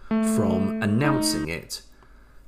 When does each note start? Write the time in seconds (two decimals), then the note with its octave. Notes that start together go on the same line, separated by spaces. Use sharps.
0.11 A3
1.04 D#4